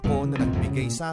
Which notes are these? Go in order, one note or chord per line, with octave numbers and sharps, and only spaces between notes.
D#1 C#2 G2 B2
C#3
C2 A#2 D#3 C4
C2 F2 G#2 C3
C#3
A#2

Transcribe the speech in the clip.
ko na nagbigay sa